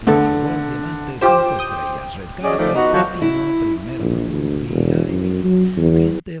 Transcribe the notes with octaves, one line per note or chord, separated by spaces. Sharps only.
D3 A3 B3 A4
F4 G4 C5 G5 D6 E7
D#6 G6
F#3 C#4 G#4 D5 D#5
D#3 F3 A3 D5
B3 D#4 F#4
F3 F#3 F#4
E4
A#1
D2
E1
F#2
F#3
E2